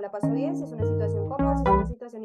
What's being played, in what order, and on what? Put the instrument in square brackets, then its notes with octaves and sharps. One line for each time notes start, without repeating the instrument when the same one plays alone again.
[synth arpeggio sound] D#3 [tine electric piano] C#4
[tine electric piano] G2 A#4
[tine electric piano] B1 E3 [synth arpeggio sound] C#4
[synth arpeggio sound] C#2 G3 B4